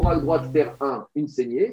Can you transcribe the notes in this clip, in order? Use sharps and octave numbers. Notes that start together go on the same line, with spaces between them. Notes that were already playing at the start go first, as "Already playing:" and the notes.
C3